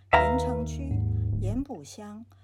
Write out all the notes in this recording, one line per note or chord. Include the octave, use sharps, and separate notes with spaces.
D#2 B4 E5 F5 A#5
G#2
D1